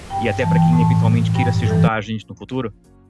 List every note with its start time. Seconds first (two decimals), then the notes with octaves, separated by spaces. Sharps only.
0.10 G2 G5
0.25 G5
0.41 E3 G3 A5
0.57 G5
0.73 A2 A5
1.04 G3
1.35 G2 G5
1.66 E3 G3 A4